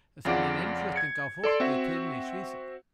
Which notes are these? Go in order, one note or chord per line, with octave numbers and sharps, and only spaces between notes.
F2 C#3 F4 D5 F#5 D6
G#6 C#7
A4 D5 C6
C4 F#4 E5